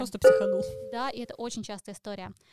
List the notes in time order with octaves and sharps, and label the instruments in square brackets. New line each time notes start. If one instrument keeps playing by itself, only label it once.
[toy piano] A4 C5